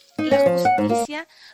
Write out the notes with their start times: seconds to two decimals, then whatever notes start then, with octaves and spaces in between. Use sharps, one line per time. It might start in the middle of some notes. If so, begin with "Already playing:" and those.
0.19 D#4
0.31 C#4
0.46 F3
0.65 F#5
0.78 G#2
0.89 A#3